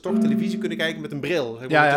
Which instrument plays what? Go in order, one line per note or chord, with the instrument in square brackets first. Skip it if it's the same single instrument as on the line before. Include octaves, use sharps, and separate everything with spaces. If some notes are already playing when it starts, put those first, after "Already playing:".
[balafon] G3 A3 F#4 G4